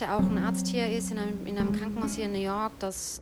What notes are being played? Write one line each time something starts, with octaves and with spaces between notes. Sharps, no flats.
F#3 C4
G#3
C#4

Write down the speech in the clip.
der auch ein Arzt hier ist, in einem, in einem Krankenhaus hier in New York, dass